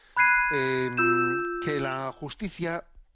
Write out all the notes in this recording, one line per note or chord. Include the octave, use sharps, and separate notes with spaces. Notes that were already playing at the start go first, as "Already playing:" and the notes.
B5 F#6 G#6 C7 D#7
F4 E6 G6 E7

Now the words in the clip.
eh, que la justicia